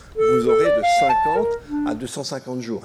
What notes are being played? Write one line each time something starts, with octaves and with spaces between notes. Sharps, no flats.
A4
A4
D5
F5
A5
A#4
D4